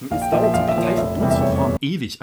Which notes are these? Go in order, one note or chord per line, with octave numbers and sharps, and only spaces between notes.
A#1 F5
G5
A#2 F3 E5
E5
A#1 F5
E5
A#2 F3
C#5
F1 E5
E2 C3 E3 G3
E5
F1 C#5
C#5